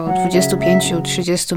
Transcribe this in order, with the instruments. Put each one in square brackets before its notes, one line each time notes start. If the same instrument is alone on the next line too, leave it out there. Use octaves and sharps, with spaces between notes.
[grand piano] F#3 [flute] F#5
[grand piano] C#3 [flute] E5
[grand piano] F#3 [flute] E5
[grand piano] C#3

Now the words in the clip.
25-30